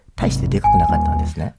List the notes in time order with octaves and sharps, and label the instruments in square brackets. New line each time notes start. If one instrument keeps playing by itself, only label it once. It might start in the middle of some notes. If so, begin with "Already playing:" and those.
[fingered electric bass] G#1 C3
[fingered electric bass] G#1 [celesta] G#5
[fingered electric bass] D#2 G3 A#3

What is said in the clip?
大してでかくなかったんですね。